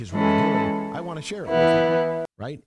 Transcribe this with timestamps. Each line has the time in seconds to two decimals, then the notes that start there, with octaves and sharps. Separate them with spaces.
0.11 E3 G#3 C#4 E4 A4
1.47 E3 B3 E4